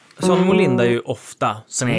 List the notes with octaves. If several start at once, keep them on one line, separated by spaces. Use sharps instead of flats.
F#3
F#3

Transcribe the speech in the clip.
Sonemo lindar ju ofta sina Mm.